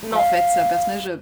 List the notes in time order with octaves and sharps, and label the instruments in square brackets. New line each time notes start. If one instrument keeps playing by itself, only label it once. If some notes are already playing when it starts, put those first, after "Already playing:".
[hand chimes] F5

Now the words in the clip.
Non. En fait, c'est un personnage euh.